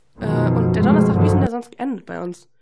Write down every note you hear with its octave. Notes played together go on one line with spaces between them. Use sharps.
F#2 B2 D#3 F3
B2 F3 G#3 A3 C4
G2 D3 D#3 F3 F#3